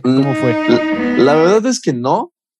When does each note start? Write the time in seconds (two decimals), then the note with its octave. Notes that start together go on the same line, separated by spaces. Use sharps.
0.20 D#4
0.95 B3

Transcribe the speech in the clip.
¿Cómo fue? La verdad es que no,